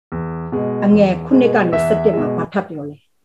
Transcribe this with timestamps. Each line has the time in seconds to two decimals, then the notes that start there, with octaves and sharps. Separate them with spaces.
0.12 E2
0.52 B2 G#3
0.92 E2
1.32 B2 G#3
1.72 E2 E5
2.13 B2 G#3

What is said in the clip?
အငယ်ခုနှစ်ကနေ17မှာဘာထပ်ပြောလဲ